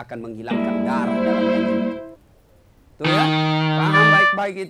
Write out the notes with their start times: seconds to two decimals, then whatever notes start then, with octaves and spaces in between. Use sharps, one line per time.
0.51 G3 G#3 A#3 E4
1.00 E4 C5
3.06 D#3
3.93 D5